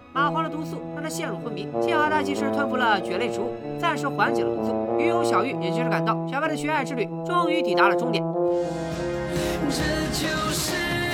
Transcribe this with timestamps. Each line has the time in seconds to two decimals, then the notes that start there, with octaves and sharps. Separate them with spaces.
0.16 E3
0.47 E3
0.79 E3
1.10 E3
1.41 D3
1.73 A#2
2.04 G2
2.35 A2
2.67 A2
2.98 A#2
3.61 D3
3.92 D3
4.24 A#2
4.56 A2
4.87 A#2
5.51 E3
6.45 D3
6.76 E3
7.08 E3
7.39 F3
7.70 F3
8.01 E3
8.33 F3
8.64 E3
8.96 F3
9.28 F3
9.59 E3